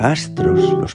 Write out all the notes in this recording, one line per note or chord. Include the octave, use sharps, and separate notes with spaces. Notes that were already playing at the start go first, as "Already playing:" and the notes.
Already playing: A2 E3
C#3 E3 G3 F#4
G4